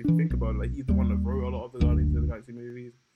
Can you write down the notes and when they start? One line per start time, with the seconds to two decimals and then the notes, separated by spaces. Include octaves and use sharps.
0.05 E3 D4
0.30 B1
0.88 D#2 G3
1.80 F#1 D2